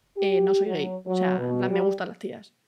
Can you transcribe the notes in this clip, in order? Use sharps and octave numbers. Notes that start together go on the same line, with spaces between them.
G4
F#3
F#3
B2
G3